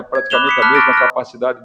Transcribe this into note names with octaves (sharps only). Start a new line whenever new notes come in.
G#6
B5 D6 F#6 E7 F7 G7
D#6 B6 C#7
A5 B5 D6 F6 F#6 B6
C#6 D6 F6 A6 A#6 D7
F6 F#6 A#6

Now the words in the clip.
praticamente a mesma capacidade